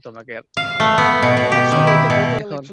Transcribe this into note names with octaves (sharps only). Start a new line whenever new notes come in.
F5
A3
B3
B2
B2
G4
D#3
E4
B2